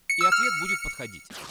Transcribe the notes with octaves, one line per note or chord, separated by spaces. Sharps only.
C#7
E6
F6
C#7